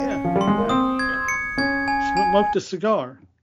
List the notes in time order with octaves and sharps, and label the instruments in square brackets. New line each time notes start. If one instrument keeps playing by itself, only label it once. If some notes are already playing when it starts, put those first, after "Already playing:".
Already playing: [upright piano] C#4
[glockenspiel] C#7
[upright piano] F3
G3
[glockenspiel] C6
[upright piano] G#3
A#3
[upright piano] C4 [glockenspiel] D#6
[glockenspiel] G#6
C#7
[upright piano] C#4 [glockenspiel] G#6
[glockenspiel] G#5
G#5